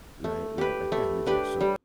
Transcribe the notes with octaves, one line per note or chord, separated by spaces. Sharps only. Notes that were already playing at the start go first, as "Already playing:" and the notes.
A3
G4 B4
A3
D4 G4 B4
G3